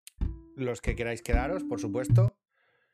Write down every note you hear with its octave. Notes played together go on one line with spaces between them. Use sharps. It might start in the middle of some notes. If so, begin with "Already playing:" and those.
E4 F4
F4
C4 D4
A#2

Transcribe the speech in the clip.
los que queráis quedaros, por supuesto.